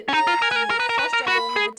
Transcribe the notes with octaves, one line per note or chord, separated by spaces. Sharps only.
C#4
D#4 A#5
F4
A#4 G#5
B4
A#4
A#4 A#5
B4
A#4
B4
A#4
F#4 B5
G#4